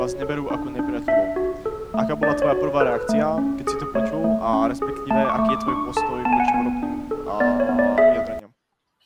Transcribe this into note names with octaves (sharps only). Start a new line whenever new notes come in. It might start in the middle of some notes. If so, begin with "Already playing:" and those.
Already playing: F#4 C#5
A4
D4
D4
D4 E5
F#4
A4
A3
D4 D5
C#5
F#4
A4 B4
A3
C#4
G#4
A3 C#5
A3
C#4
G#4
A3 A5
D6
C#6
A3
D6
D4 C#6
A4 A5
B3 A5
G#5
F#5
G#5
B3
D4
A4
B3 D5
C#5
B3
D5
G#4 E5